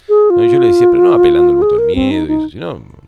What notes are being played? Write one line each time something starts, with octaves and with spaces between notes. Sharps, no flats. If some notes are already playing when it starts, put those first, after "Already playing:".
G#4
F4
G#4
A#4
C4
D#4
D#4